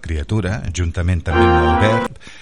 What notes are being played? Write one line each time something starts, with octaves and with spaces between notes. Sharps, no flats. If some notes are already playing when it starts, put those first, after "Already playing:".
A#3 C4 F4 G5
C4 B4